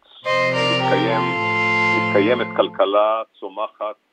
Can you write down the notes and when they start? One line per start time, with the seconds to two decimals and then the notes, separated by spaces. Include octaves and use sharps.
0.25 C3 F3 C5 D#5
0.53 A#4 D5
0.81 G4 A#4
1.10 F4 A4
1.39 A2 F3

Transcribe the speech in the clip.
מתקיים, מתקיימת כלכלה צומחת